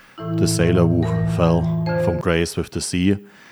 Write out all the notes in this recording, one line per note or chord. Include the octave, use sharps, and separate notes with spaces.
A2 E3 E4
A2 E3
F2 E3 A#4
F2 E3
F2 D3 C5